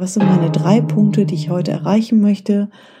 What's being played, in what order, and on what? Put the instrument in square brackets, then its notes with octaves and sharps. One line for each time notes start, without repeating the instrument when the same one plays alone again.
[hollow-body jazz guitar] D3 D#3 D#4 G#4 C5 G#5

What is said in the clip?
Was sind meine drei Punkte, die ich heute erreichen möchte?